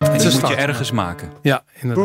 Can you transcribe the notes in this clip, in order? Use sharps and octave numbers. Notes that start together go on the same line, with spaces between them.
D3 D#5